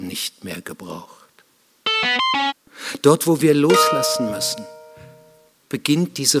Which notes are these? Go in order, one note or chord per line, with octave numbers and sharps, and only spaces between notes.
A4
B3
C6
C#4
A#4 D#5